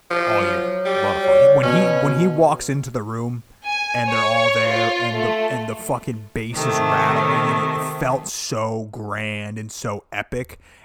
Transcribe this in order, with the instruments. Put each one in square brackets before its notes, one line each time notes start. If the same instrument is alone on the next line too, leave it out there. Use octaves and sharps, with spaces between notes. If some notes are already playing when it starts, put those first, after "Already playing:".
[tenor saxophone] F3
[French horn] F#3
[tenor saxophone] G3
[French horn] C#5
[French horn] B2 [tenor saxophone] C#4
[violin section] G#5
C#5
F4
A3
[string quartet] C3 D#3 A3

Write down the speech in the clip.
all year a lot of fun when he when he walks into the room and they're all there and the and the fucking bass is rattling and it felt so grand and so epic